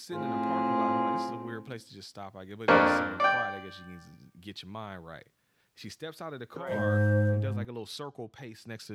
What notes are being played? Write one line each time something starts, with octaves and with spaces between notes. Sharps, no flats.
A2 C4 F4 G#4
F2 A#3 C4 D4 C#6
D5 G5
G#2 C5